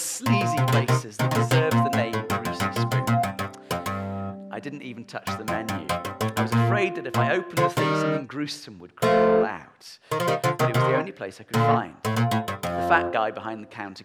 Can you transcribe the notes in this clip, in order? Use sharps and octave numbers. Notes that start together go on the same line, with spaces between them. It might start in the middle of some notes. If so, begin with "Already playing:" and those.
A#2
A#2
C3
C3
A#2 D3
C3 D#3
C3 D#3
D#3
A#2 D3
C3
A#2
A2
A2
G2
F2
G2
A#2
C3
A#2
G2
G2
F2
G2
G2
F2
G2
F2
G2
A2
A2
A#2
A#2
D3 F3
D#3 G3
F3 A3
D#3
F3
D#3 G3
D3 F3
C3 D#3
C3 D#3
A#2 D3
A2
A#2
A2
G2
F2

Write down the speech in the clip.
sleazy places that deserves the name Greasy Spoon. I didn't even touch the menu. I was afraid that if I opened the thing, something gruesome would crawl out. But it was the only place I could find. The fat guy behind the counter